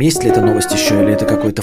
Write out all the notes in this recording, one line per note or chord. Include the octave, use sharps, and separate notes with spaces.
F#4
F#4
F4
D#4
D4
C#4
D4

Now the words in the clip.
есть ли эта новость еще, или это какой-то